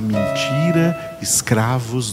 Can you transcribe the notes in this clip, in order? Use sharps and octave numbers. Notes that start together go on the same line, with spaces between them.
C#3 D#5 E5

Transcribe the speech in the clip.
mentira, escravos